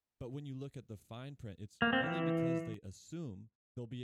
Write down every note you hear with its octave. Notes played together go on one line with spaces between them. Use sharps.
A#3
C4
E3